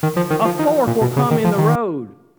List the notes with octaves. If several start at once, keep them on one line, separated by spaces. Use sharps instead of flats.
D#3
F3
D#3
F3
D#3
A#2
B2
C#3
D#3
F3
D#3